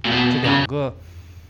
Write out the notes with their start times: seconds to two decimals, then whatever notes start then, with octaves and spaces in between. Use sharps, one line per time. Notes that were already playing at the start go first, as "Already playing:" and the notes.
0.05 A#2
0.10 B2
0.46 C#3